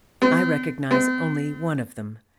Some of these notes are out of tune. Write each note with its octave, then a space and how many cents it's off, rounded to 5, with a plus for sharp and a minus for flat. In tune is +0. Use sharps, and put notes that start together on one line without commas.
C4 -45
C4 -45